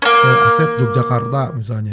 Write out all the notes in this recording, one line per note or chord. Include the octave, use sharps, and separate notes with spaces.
A#3 C#4